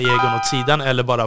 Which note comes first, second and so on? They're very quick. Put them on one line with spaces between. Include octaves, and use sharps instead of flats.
F6 B5 D#6 G5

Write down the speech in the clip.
egon åt sidan eller bara